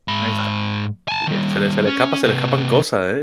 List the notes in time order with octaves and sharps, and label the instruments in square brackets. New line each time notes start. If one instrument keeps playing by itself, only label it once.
[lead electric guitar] G#2 B5
G#5 A5
D#3 G3
C#4
C3 B4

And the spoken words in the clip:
Ahí está. Se le, se le escapa, se le escapan cosas, ¿eh?